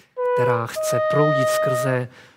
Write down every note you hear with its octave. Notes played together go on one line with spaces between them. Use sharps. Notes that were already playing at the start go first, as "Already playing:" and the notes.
B4
D#5